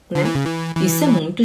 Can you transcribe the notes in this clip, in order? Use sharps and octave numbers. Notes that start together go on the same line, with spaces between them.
D3
E3
C#3
E3
E3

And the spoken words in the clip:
né? Isso é muito